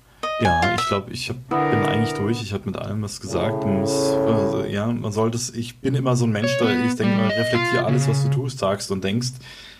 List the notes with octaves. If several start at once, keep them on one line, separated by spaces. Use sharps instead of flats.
D#5
G#5
F4
E5
D3 B3 E4 A#4
A2 C#3
C#5
B3
G3
D#5
F4
C#3